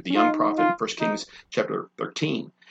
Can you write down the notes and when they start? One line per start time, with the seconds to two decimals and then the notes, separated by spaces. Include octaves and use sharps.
0.10 C#4
0.15 D#4 F4
0.58 F4
1.00 D#4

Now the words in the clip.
The young prophet in 1 Kings chapter 13,